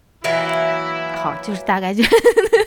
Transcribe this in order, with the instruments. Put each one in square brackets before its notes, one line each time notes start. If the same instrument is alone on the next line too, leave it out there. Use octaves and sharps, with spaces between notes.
[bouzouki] E3 F#3 A#3 [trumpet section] E4